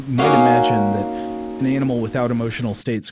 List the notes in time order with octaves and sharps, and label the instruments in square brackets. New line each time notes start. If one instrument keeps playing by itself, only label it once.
[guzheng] A#3 C#4 D#4 F#4